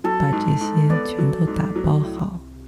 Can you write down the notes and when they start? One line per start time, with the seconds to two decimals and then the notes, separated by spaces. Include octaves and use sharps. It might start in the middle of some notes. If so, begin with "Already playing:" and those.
0.04 F#3 A4
0.33 G#2
0.61 G#2
0.90 B3 D5
1.18 F#3
1.47 G#2
1.76 F#3
2.04 A2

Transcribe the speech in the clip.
把这些全都打包好，